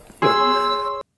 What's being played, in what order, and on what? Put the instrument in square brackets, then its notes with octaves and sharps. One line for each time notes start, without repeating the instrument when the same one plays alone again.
[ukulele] G#4 [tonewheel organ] C#5 [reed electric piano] C6 [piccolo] E6